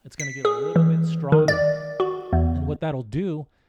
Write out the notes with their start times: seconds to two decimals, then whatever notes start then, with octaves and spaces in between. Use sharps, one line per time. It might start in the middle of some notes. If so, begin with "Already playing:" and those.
0.20 B6
0.45 G#4
0.76 E3
1.32 D#3
1.48 D5
2.00 F#4
2.33 E2